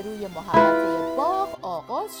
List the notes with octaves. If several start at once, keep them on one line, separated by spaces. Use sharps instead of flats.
E4 F4 B4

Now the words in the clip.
روی محبته باغ آغاز